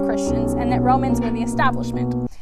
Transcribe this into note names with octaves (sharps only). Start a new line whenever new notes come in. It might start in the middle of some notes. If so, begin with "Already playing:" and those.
Already playing: G3 C#4
B1
B2
A#3
B2
B2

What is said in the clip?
Christians and that Romans were the establishment.